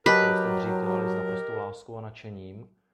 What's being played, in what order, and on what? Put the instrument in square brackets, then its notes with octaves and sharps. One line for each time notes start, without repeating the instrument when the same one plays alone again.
[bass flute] F#3 [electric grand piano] G4 D#5 A5 [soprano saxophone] A#4 [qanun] B4